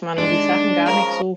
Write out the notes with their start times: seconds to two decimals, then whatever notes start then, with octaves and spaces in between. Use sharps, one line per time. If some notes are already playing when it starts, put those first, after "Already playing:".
0.18 D#3 G#3 D4 G4
0.86 C#3 F3 A#4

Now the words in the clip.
man die Sachen gar nicht so